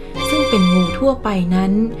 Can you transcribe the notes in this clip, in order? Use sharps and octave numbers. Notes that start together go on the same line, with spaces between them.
C5 D6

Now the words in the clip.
ซึ่งเป็นงูทั่วไปนั้น